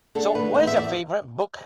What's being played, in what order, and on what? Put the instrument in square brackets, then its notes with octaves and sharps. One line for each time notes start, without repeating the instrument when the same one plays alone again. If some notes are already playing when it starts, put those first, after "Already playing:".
[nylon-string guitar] D3 A4
A3 B4
E2 C5
E5
E2
D5